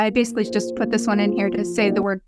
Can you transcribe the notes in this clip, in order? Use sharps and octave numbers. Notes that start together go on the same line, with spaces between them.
A#3
F4 G#4 C5
A#3
F4 G#4 C5
F3
A#3 D#4 G4 D5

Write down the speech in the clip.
I basically just put this one in here to say the word